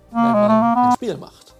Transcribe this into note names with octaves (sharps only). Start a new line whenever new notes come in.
A#3
G#3
A3
A#3
B3